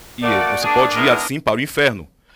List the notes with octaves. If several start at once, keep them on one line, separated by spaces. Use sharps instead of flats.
A3 A#3 F#4 D5
D4 G#4
G#3 B3 D#4 E4 A#4 D#5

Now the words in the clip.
e você pode ir assim para o inferno,